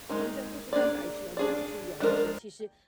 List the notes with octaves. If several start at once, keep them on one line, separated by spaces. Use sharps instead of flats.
G#3 D#4 A#4
A#3 D4 G#4 D5
D4 G#4 D5
F3 G#3 D4 F4 A#4